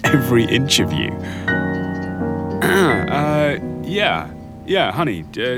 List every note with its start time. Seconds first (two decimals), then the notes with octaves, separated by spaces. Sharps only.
0.06 F#2 D#3 A#3 C#4 E6 G#6
0.77 F#2 D#3 A#3 C#4
1.48 F#2 D#3 A#3 C#4 F#6 A#6
2.20 F#2 D#3 A#3 C#4
2.90 E2 D#3 F#3 B3 G#6 B6
3.61 D#3 F#3 B3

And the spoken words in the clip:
every inch of you. uh, yeah, yeah, honey, uh,